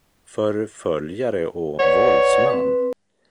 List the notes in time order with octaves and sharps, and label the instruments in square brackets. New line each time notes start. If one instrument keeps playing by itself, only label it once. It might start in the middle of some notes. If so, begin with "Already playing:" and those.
[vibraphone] B4 D5 F#5 [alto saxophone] C#5
[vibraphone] C4 B4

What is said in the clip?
förföljare och våldsman.